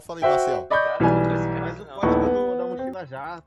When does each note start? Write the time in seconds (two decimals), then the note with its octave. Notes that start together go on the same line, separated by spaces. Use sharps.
0.22 F#4 C5 E5 G5
0.70 D5 D#5 B5 C#6 G6
1.00 B1 E3 G3 G#5
2.03 D#1 A#1 B3 D#4 E4 C#6
2.26 B3
2.79 C4